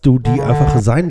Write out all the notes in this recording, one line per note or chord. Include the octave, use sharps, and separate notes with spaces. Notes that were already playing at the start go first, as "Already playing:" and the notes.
D3
C#3
D3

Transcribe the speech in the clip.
du die einfach sein